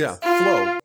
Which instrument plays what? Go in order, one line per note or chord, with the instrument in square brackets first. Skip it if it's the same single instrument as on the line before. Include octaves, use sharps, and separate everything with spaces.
[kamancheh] F4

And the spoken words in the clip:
Yeah, flow.